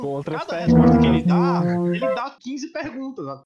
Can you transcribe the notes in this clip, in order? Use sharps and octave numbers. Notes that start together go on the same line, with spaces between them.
D#2 E3 A#3 B3
F3
C5 E5